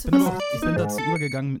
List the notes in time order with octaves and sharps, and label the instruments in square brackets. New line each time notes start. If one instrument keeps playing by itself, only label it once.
[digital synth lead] C#4
F#3
D5
D#4
G#2
A4
C#7